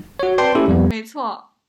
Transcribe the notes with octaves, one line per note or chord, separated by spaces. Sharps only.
F#4 C#5
B4 D5 G5 A5 C6
C#4 E4 G4 A4
F2 G3 B3